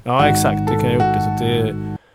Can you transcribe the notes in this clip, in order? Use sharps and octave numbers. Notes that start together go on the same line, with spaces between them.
A1 G#2 D#3 G#3 D#4 F#4
A4
F#4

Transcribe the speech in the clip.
Ja, exakt. Det kan ha gjort det. Så det...